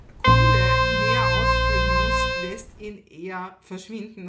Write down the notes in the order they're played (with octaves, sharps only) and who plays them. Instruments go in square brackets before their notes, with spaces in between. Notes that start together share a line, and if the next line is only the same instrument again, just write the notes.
[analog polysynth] A#1 C6 [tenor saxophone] C5